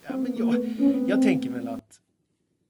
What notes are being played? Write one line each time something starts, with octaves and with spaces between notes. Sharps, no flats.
C4
B3
A#3
A3 B3
B3 C#4
C4
B3
C4